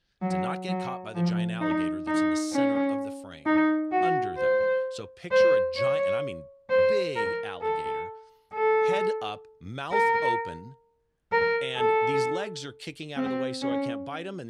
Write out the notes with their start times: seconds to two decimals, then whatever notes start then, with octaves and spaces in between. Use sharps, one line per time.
0.22 F#3
0.69 F#3
1.15 F3
1.61 D#4
2.07 D#4
2.53 C#4
3.46 D#4
3.92 F#4
4.38 C5
5.31 C5
5.77 C#5
6.70 C5
7.16 A#4
7.62 A4
8.54 A4
9.92 A#4
11.32 A#4
11.77 A4
13.17 C4
13.62 C#4